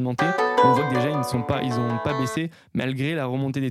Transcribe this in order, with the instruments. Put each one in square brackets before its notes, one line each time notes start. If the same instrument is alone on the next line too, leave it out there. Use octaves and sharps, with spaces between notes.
[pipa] F#3 G4
B3 A4
D3 B4
D3 C5
F#3 D5
B3
D3
D3
A3
E3
A3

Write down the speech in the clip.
de monter. On voit que déjà ils ne pas, ils ont pas baissé malgré la remontée des